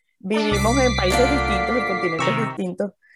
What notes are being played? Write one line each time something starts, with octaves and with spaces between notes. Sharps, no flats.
D4 A4
C2 D6 B6 C7
A#2 D3 F4
C3 D#3 A#5 C#6 E6